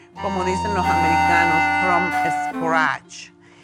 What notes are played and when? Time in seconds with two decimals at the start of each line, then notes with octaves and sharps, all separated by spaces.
0.18 F2 G3 A#5
0.85 D4 G5
2.12 F#5
2.53 A3 C4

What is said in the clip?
como dicen los americanos, from scratch.